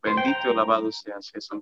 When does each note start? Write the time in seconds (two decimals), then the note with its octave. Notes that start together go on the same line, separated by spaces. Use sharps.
0.07 C5
0.17 G5
0.28 A#5